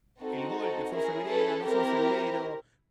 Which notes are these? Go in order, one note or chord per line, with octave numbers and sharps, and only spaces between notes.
C4 D#4 F#4 A4
A4
C#4 E4 G#4 A#4
A4 B4
C4 E4 G4 A#4